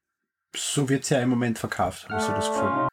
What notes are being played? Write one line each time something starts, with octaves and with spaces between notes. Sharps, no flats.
A3 F#5 F6
D5
C#4 F4
C3 D#4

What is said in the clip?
So wird es ja im Moment verkauft, habe ich so das Gefühl,